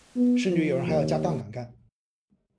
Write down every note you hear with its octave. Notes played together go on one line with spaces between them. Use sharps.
B3
F3
D#2